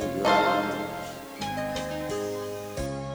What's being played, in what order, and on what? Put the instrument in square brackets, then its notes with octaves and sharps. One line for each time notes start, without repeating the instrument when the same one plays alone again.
[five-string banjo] D#4 A4 C5 F5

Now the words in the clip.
ljós.